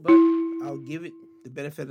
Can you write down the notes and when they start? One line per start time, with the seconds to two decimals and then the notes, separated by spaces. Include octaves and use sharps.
0.08 E4